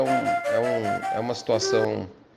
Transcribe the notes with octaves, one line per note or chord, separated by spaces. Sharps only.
F5
F5
D5
E5
F5
G5
F4
G4